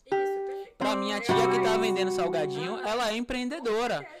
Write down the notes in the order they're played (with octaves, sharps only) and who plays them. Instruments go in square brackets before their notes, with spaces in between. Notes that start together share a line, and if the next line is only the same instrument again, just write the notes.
[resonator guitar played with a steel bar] G4
C4 D5
[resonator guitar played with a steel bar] C3 G3 [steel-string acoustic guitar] F#4